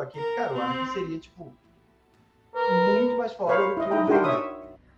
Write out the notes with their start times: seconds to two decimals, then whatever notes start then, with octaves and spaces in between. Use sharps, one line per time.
0.15 A#4
0.53 C4
2.56 A#4 B4
3.47 A#4 C5 C#5 F5 B5
3.77 E4 D#5
3.91 D#4 E4 D#5 G5 A#5
4.07 D4 E4 F#4 A#4 G5 C6
4.24 C#5 E5 D#6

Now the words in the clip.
aquele, cara, o Anakin seria, tipo, muito mais foda do que o Vader.